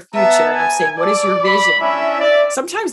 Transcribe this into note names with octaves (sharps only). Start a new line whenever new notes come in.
B3 E5 A5 A#5
G#5
A4 D5 D6
B5
C#4 D4 E4 E5
D5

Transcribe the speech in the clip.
future, and I'm saying, what is your vision? And sometimes